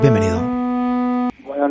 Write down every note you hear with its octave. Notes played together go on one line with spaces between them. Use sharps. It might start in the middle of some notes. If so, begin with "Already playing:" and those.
Already playing: A3
B3